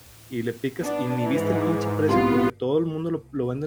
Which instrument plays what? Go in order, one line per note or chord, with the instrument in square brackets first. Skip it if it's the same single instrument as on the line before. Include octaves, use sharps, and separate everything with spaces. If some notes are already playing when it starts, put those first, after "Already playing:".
[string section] B3 D4
[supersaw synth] G#2 [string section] E3
[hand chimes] D6
[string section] A#1 F4 [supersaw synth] B3 [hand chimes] C4 E4 G4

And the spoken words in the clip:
y le picas y ni viste el pinche precio porque todo el mundo lo, vende